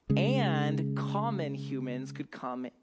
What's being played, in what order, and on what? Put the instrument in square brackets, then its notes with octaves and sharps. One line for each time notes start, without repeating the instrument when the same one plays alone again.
[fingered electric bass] C#3 G#3